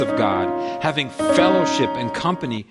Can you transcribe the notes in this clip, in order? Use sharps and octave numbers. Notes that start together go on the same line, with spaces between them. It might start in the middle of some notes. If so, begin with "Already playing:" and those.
Already playing: C#4
D#4
F4
D#4
C#4
D#4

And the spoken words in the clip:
of God, having fellowship and company,